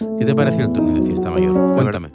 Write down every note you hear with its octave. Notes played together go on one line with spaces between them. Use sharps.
A3
A2
E3
E2
D#4
F#3
F#4
F#3
C#4